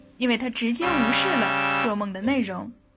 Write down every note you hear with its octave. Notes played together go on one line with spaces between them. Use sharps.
C#3 G3 E6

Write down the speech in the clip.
因为它直接无视了做梦的内容。